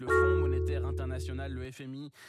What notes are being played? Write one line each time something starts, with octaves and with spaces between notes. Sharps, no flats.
E2 F#4 A4 C#6 F6 A#6